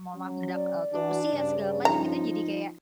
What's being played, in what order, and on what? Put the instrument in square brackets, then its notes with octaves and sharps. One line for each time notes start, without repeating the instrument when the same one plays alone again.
[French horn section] F#3 C#4
[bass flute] D5
[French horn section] E3 F#4 [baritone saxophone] D4
[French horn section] G2 C#3
[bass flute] F3 [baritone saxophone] D#4 [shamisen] A#5